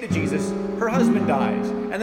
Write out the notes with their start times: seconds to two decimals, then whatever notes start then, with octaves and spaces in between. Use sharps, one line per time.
0.10 G3 A3 C#4 E4 F#4 G#4
0.92 G#3 A#3 B3 D#4 F#4 G4
1.16 G3 A3 A#3 C4 G#4